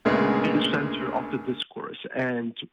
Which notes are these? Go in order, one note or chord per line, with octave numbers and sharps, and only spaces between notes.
D2 A#2 C#3 G#3 A#3 B3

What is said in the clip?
in the center of the discourse, and